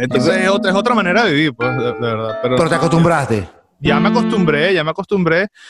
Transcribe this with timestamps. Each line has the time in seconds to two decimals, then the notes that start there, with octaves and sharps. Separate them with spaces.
0.11 A3 B3 D#5
1.61 D#4 A4 G5 F6 D7
2.29 A#3 C#4 D#4 E5 E6
2.73 B2 C4 B4 C5 G#5 D6
3.85 F3 A3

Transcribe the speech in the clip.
Entonces es otra, es otra manera de vivir, pues, de, de verdad. Pero, Pero te acostumbraste. ya me acostumbré, ya me acostumbré.